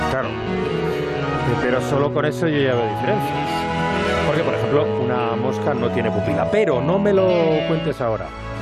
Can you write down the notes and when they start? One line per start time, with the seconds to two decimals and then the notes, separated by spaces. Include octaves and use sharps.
0.22 A2 F#4
0.38 G#4
0.46 F#3
0.53 A4
0.64 D3
0.69 E3 B4
0.93 D3
1.15 C#3
1.39 C#3
1.61 B2 C#5
2.53 A2
2.72 G#5
2.77 F#5
3.00 B2 G#5
3.12 C#3
3.24 D3
3.35 D3
3.46 E3 F#5
3.70 E3 D5
3.92 F#3 D5
4.05 F#3
4.16 E3 E5
4.28 D3 B4
4.39 A2 A4
4.51 A4
4.62 B4
4.74 A4
4.85 G#2
5.01 G#2
5.16 A2
5.32 G#2
5.73 G#2
5.78 F#2 E5
5.90 F#5
6.13 E5
6.24 E2 D5
6.71 E2
7.17 A2 E5
7.28 G#3 E5
7.41 F#3 D5
7.51 E3 C#5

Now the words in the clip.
Pero solo con eso yo ya veo diferencias. Porque, por ejemplo, una mosca no tiene pupila. Pero no me lo cuentes ahora,